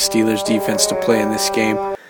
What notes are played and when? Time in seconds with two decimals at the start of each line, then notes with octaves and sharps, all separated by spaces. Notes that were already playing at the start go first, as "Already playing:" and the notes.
Already playing: G3
0.46 G#3
0.56 G3
0.67 F#3
0.77 G#3
0.92 F#3
1.08 G3